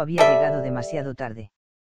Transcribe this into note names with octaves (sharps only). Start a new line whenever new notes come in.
G3 A4 E5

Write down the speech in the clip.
había llegado demasiado tarde.